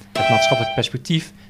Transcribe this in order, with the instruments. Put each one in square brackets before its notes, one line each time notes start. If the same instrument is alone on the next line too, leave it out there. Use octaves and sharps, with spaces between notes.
[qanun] E5 [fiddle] G5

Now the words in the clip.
Het maatschappelijk perspectief